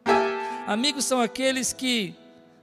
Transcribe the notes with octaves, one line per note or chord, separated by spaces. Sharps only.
A#3 G4 A4 E5 G#5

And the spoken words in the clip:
Amigos são aqueles que